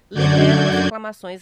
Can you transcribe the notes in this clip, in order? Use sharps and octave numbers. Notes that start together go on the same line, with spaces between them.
F#2 D3 F#4 D5 G6 G#6